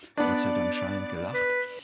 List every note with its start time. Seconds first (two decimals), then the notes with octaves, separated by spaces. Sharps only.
0.17 B3 D4 D5
1.34 B4